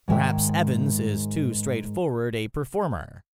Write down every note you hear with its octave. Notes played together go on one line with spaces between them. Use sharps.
G#2 D#3 G#3 E5 G5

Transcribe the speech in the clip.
Perhaps Evans is too straightforward a performer.